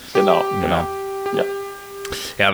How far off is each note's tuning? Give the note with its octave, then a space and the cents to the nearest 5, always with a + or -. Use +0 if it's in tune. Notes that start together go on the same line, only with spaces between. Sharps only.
G4 -5
G4 +20